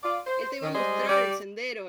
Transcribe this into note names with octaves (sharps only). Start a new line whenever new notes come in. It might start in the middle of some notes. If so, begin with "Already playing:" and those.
F4 D5
C5
D#3
G3 G#3 G#4 C5 D5 D#5
G3 D5